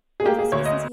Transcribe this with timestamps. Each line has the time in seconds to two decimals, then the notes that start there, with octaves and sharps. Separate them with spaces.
0.20 G#4
0.26 A#3 G4
0.38 G#4
0.52 D2 C#5
0.65 D#5